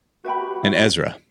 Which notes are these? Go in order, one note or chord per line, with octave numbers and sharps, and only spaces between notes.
F#4 B4 E5 G5 B5
G4
F#4
E4
F#4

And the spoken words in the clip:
And Ezra,